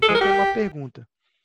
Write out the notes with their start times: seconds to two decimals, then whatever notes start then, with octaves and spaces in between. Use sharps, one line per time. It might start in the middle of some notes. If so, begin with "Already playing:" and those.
0.02 A4
0.08 G#3
0.15 A#4
0.21 G4